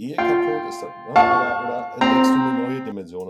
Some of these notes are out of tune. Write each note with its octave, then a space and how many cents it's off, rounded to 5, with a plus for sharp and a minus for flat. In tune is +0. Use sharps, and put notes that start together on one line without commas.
F4 +0 G5 +0
F5 +35 A5 +0 C#6 +0
C4 +0 A#5 +0